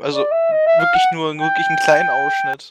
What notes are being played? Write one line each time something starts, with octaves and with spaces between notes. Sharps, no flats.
D5
E5
D#5
E5
F5
F#5
G5